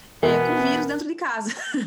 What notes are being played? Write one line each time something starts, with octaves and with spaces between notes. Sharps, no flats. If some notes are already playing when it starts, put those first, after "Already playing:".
B2 E3 B3 A#4